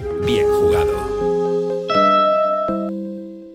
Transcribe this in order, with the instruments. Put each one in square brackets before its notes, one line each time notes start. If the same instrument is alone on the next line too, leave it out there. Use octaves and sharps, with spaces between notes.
[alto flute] G#4
[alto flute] D#5 [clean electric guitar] E5